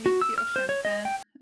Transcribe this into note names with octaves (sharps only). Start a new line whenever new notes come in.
F#4
E6
F6
C5
C#5
D#5
G5